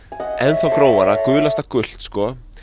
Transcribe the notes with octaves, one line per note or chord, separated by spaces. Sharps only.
G#5
D#5 F#5
C#5 E5
C5
A4 C#5
F#5
C#5 E5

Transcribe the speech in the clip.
ennþá grófara, guðlasta gullt sko